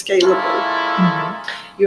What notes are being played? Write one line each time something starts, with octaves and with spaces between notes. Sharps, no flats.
G#3 A#3 C#4 E4 F4 A4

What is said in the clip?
scalable mm-hmm. you